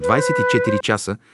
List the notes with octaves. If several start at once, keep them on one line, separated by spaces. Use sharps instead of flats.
B4
C5
B4
C5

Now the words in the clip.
24 часа,